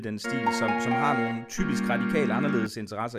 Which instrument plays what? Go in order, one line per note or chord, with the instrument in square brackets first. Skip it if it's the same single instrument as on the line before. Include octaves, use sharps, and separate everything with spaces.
[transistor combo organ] A#3 F4 A#4 C#5 F5
[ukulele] A#5
G#5
G5
[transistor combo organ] G3 A#3 C#4 F4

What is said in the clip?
den stil, som, som har nogle typisk radikalt anderledes interesser.